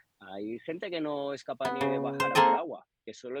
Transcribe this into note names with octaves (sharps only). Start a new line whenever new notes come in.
B3
C#3
C5
A#3 C4 G#4 A4 D#5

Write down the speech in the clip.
Hay gente que no es capaz ni de bajar a por agua, que eso lo